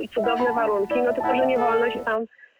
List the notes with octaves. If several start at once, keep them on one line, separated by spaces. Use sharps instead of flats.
E5
E4 F#5
B5
A5
D4
E4 D5
E5
A5
E4 F#5
E5
A4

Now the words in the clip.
i cudowne warunki, no tylko, że nie wolno się tam